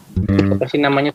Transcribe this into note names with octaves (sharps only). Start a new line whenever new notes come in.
F#2
G#2
G2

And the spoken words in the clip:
Siapa sih namanya